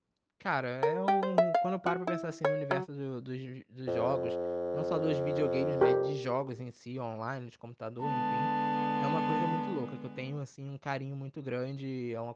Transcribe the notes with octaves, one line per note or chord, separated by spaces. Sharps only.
A#4
G4
C5
E5
F5
F#4
E4
C#5
F#3
F2
G4 A#4
D3 G#3 B3 A5